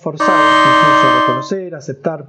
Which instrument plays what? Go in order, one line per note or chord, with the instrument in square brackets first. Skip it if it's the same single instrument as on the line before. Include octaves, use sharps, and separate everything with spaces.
[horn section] D#4 D5 C6